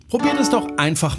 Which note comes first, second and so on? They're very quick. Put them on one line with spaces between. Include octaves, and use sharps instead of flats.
D4 A4 F#4 F#5